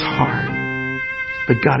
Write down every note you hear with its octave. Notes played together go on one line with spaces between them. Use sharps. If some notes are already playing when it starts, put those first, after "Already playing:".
Already playing: D#3
C2 F4
F4
C2 G4
C3 C5